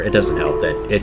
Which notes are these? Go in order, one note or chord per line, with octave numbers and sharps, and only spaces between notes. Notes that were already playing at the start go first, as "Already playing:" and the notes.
F4
F#4
A4
E4
A4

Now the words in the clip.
It doesn't help that it